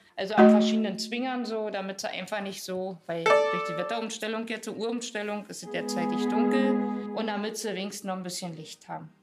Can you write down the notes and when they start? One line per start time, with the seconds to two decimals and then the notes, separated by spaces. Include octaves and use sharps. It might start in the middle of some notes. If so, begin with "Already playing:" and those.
0.38 A3 F#4 D#5
3.26 A4 D5
5.64 G#3 B3 G#4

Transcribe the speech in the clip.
also an verschiedenen Zwingern so, damit sie einfach nicht so, weil durch die Wetterumstellung jetzt, so Uhrumstellung, ist es derzeitig dunkel und damit sie wenigstens noch ein bisschen Licht haben.